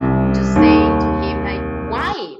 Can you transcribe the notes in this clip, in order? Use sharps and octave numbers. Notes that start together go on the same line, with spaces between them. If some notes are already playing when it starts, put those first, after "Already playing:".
Already playing: C2 C3
D#2 D#3